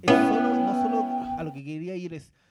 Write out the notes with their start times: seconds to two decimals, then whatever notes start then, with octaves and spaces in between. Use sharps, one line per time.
0.08 B3 C#4 E4 G5